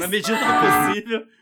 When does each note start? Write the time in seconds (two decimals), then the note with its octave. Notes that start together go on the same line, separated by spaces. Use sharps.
0.24 E5
0.42 A#3 D4 F#4
0.62 G4 G#4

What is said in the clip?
Na medida do possível.